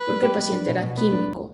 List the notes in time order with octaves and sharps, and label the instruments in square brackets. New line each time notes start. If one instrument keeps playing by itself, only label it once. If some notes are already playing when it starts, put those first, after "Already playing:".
Already playing: [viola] B4
[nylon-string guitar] G3
G4
B3
D4
B2
B2
[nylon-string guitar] B3 [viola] B4
[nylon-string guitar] D4